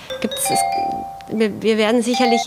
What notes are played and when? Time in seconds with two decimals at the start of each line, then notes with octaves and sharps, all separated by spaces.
0.10 C5
0.31 C#5
0.45 G5
0.52 F5
0.72 G5
2.14 G5
2.25 F5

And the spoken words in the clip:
gibt's, es, wir werden sicherlich